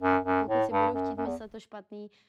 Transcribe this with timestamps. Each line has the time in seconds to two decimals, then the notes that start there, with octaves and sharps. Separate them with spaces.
0.01 F#2
0.25 F#2
0.48 A2
0.71 G2
0.95 F#2
1.18 F#2
1.26 E2